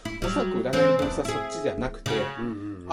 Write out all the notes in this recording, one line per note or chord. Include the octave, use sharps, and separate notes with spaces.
E4
F#3 G3
E3 C4 C5
E2 D4
E4 G#4
C#3 F#4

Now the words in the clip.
おそらく占いの本質はそっちじゃなくて、うんうんうん。